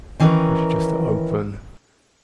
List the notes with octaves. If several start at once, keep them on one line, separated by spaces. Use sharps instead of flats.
D#3 E3 C#4 G#4 A#4 B4